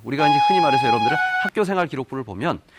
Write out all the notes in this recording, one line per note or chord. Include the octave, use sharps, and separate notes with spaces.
G#5
F#5